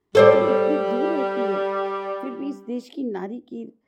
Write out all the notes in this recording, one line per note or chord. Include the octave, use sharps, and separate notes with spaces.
G3 A4 C5 D5